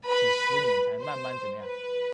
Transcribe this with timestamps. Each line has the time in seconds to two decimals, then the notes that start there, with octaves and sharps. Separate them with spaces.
0.08 B4 B5
1.01 C5
1.62 B4